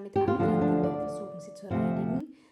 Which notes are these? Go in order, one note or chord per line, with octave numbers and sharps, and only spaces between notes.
G4
F4
D2 D3 F3 D4
D4
D5
D2 C3 F3